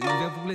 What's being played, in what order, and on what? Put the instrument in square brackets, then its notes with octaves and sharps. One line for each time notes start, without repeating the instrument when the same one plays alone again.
[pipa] F#4
F4
D5
A#4